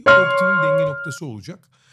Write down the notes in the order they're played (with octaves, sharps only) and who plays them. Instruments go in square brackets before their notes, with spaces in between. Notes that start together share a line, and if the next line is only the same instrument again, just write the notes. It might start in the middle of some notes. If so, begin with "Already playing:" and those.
[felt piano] C#5 C6 F6